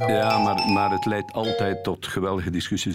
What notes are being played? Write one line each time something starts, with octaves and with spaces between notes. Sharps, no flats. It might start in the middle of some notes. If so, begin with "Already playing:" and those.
Already playing: B4 E5 G5
G#5
G5 A5
A5
G#5
A#4 C#5 F5